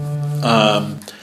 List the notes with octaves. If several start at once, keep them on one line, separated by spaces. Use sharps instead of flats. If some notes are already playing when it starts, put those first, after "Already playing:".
Already playing: D3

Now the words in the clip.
um,